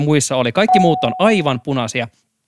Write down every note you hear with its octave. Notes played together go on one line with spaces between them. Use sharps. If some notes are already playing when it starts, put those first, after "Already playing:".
F#5